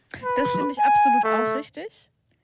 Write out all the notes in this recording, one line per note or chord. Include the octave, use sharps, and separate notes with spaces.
B4
G#5
A3